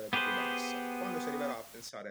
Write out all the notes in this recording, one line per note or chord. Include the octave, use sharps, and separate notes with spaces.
B3 G4 G#4 B4 C5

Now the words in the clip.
del proprio benessere. Quando si arriverà a pensare